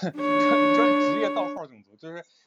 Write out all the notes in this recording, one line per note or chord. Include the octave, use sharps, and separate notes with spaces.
D4 C#5